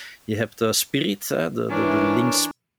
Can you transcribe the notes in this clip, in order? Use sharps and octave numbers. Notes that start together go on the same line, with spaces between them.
E3 D4 A#4 C#5 G#5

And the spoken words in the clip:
Je hebt uh, Spirit, de, de, de links